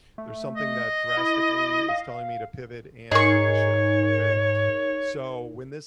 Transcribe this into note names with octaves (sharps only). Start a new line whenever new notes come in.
A3
D#5
E4
F5
G#2 D#4 G#4 A#4 C#5 C#6